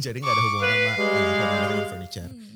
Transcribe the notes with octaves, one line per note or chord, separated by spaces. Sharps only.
C#6 D6
B4 F5
G3 G#3